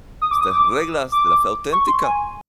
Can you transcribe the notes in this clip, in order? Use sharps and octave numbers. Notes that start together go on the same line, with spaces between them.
D#6
D6
D#6
D6
D6
C#6
C6
G#5